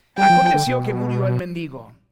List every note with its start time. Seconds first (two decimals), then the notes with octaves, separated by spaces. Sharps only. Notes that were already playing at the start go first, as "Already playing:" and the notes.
0.18 G3 G5
0.30 F3
0.42 F3
0.54 D3
0.67 B2